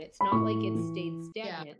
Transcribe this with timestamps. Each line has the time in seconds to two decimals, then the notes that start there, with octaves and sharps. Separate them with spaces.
0.21 B5
0.32 A2 C#6
0.75 E3